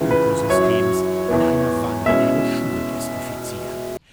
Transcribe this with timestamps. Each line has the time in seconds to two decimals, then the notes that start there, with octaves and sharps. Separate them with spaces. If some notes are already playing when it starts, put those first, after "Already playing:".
Already playing: C#2 C#3 E3
0.11 B4
0.49 F#2 F#3 E4 C#5
1.28 E2 E3 B3
2.06 B2 G#3 C#4 E4 E5